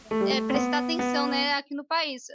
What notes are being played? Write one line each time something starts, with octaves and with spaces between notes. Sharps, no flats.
A3
G3
A3
C4
B3
B3